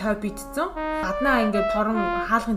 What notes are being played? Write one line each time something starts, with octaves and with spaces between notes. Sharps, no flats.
C#4
D#4
D5
E5
F4